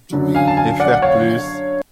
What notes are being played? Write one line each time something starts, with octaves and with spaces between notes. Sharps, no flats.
F#2 D3 F#3
F5 G#5
A5
F5 G#5
D5 F#5
F#5
C#5 F5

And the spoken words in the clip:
et faire plus.